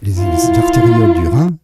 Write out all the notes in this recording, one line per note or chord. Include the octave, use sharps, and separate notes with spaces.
E4 F4